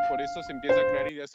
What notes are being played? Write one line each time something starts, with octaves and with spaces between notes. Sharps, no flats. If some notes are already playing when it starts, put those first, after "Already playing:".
Already playing: F5
C5